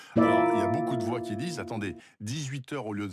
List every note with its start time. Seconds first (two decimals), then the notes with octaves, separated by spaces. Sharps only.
0.16 A#2 A#3 E4 D5 E5